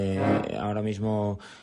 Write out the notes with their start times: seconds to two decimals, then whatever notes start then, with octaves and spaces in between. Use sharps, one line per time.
0.14 C#3
0.17 G#2
0.20 F2